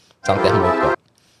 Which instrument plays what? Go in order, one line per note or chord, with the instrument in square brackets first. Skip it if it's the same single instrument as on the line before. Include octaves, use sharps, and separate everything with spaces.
[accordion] G2 C5 F5 G5
F3 E4 F4 G4 A4 A#4
C4 E4 G#4 E5 A5
F4 G4 A#4 C5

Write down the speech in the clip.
សង់ផ្ទះមួយគាត់